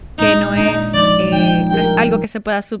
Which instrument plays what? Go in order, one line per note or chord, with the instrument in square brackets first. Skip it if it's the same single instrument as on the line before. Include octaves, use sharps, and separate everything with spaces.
[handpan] A#2 G#3 D4 [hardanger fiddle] D#4
[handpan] A#2 G#3 D4 [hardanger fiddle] D#4
[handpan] F3 G#3 D#4 [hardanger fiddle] D5
[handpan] F3 G#3 D#4 [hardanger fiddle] G5
[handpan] G3 D4 G4 A#4 [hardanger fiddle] G5
[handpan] G3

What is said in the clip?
que no es, eh, no es algo que, se pueda